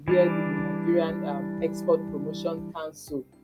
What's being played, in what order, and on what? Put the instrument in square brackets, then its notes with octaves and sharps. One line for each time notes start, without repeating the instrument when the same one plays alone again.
[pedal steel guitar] E3 G3 D4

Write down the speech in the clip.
where the Nigerian um, Export Promotion Council